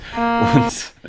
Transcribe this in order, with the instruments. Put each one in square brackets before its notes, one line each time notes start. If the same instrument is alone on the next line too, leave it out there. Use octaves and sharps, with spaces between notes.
[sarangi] A#3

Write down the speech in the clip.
und